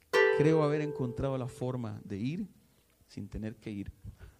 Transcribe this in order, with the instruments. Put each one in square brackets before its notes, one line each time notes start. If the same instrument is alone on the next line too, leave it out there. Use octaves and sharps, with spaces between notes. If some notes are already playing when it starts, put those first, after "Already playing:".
[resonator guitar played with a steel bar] G4 A4 B4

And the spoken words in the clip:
creo haber encontrado la forma de ir sin tener que ir.